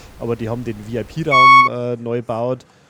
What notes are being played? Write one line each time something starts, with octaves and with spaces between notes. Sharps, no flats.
C#6